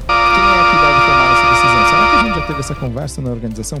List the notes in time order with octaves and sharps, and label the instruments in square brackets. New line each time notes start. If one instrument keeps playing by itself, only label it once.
[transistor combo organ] F4 D5 A#5 D6 D#6